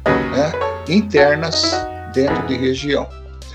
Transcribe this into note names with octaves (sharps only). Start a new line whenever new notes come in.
D#2 C#3 F#3 B4 D#5
B4
A4 C#5
F#4 A4
D#4
E4
D#4 F#4
G#2 E3 B3